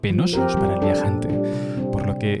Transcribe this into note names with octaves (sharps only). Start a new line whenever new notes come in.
F3
C4 G4 A#4
G3
D4 A4
A#2
G3 D4
C3
G3 C4
C3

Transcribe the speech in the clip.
penosos para el viajante, por lo que